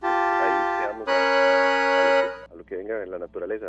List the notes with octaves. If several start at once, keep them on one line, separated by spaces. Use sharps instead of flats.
F4 G4 A5
C#4 A#4 C#5 B5 D#6 F#6